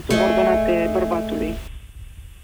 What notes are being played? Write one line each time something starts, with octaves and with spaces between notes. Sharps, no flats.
A3 G#4 D#5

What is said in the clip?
subordonate bărbatului.